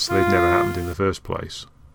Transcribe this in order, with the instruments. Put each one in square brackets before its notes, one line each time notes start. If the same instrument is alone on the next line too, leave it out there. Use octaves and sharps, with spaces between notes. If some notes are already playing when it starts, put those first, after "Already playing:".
[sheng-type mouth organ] F4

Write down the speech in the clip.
so they've never happened in the first place.